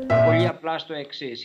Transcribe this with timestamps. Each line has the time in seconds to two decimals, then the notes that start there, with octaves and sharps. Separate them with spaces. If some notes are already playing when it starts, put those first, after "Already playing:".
Already playing: C4
0.10 A#2 E5